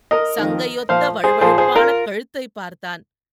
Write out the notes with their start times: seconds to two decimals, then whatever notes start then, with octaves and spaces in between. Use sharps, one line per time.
0.11 A#4 D#5
0.38 F2 D#3
0.89 A#2 F3 C5 F5
1.24 G#4 C5
1.41 A#2 F3 G#4 C5
1.58 G#4 C5
1.75 F4 A#4